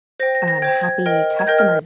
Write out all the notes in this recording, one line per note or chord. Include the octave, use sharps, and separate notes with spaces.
C5 G5 A#6
A#6
A#6
C5 G5 G#6
G#6
A#4 D#5 G5
G#6
A#4 D#5 G5 G6
F6